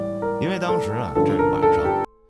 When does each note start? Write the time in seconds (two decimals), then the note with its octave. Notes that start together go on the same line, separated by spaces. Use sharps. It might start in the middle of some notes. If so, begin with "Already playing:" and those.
Already playing: A2 E3 G3 D5
0.22 A#4
0.69 A4
1.15 G2 D3 F3 C#4 A4
1.39 A#4
1.62 A4
1.85 G4